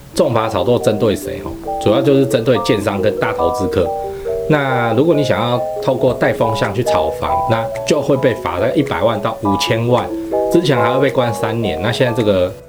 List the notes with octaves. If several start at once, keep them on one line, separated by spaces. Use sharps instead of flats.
E4
A4 C#5 F#5
G4
A#4 D#5 F#5
D4
G4 C5
E4
A4 D5 G5
E4
G#4 C#5
A4
C5 F5 A#5 D6
D#4
F#4 A#4
B4
D#5 F#5 B5 D6
A#4
D5 G5
G4
A#4 C#5 E5
G4
A#4 D5 G5
A4
C5 D#5 G#5
C5
D#5 G5
G#4
C5 E5
G#4
C#5 F5 G#5 B5
G4
A#4 D#5 G#5
B4
E5 G5 B5
C#5
E5 A5
G#4
C5 E5 G#5 B5
F#4
B4 E5
G#4
C#5 E5 A5
C#5
F5 G#5 B5 D6
F4
A4 C5
E4
G4 B4 D#5 G#5
F#4
B4 D#5 G#5 C6
A#4
C#5 F5 G#5 C#6
A#4
D#5 F#5
G#4
C5 F5 A5 D6
F4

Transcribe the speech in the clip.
重罚炒作针对谁？哦，主要就是针对建商跟大投资客。那如果你想要透过带风向去炒房，那就会被罚在一百万到五千万，之前还会被关三年。那现在这个。